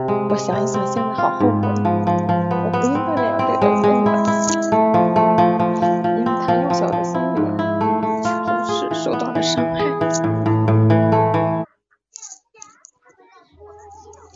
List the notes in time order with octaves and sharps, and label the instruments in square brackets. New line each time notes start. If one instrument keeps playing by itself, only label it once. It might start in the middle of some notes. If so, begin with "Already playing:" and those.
Already playing: [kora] C3 C4
G#3
G#3
C3
C4
C4
F4
G#2
B3
F3
F3
F3
B3
B3
C4
E4
C4
G#3
G#3
E4
E4
E4
A3
F3
A3
F3
F3
F3
F3
C4
F3
F3
F3
E4
G#2
E4
A3
A3
F4
F4
G#4
E3
B3
E3
E3
G#4
E3
A2
A2
A2
E3
A3
E3